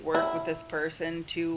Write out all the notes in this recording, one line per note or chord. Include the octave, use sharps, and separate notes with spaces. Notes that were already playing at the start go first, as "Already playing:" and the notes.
E4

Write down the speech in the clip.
work with this person to